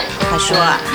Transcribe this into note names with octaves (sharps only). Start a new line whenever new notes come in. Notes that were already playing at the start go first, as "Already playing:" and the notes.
G3
E3